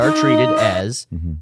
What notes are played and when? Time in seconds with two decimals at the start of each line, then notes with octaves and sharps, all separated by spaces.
0.02 D#4 D#5
0.56 E5